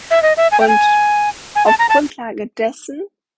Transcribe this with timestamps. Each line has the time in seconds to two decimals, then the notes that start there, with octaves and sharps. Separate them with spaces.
0.11 E5
0.23 D#5
0.37 E5
0.52 G#5
0.60 G5
0.68 G#5
1.56 G#5
1.67 A5
1.79 A#5
1.89 A5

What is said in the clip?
Und auf Grundlage dessen,